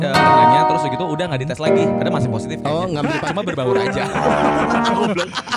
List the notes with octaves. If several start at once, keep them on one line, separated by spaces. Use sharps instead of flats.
D#4 F#4 D#5
A#2 D#3 G3 A#3
G3
D2
A#3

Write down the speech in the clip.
eh, kenanya Terus begitu udah gak dites lagi Padahal masih positif Oh, pak- Cuma berbaur aja Goblok.